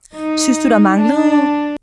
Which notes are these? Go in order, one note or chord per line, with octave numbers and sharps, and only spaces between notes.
D#4
D4